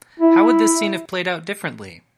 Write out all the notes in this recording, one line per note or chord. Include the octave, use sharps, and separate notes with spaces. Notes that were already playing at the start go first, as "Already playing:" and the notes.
E4